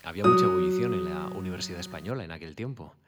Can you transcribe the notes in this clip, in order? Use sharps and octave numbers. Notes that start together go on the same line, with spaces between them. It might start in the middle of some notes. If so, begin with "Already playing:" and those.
F#3 D#6